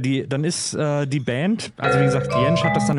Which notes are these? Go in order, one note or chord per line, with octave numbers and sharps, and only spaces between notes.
D2 C#3 G3 A4 B4 C5
A#2 D5 E5 C6
B2 G#3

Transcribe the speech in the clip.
die, dann ist äh, die Band, also wie gesagt, Jensch hat das dann